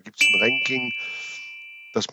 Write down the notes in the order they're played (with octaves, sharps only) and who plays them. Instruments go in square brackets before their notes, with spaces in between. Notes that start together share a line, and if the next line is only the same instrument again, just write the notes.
[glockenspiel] D7 E7 F#7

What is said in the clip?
gibt's ein Ranking dass